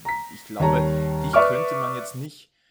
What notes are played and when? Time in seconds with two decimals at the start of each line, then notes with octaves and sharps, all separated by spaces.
0.05 A#5 B6
0.60 D#2 G3 C#5 A5 A#5
1.33 B4 D5 E5 C#6 D6 F6